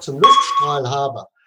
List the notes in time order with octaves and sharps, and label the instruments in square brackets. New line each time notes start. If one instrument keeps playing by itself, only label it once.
[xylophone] C#6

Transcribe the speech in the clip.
zum Luftstrahl habe,